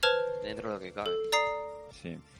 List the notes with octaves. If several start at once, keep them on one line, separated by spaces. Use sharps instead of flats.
B4 C5 A5 F6 G#6 F7
A4
D5 A#5 D#6 C7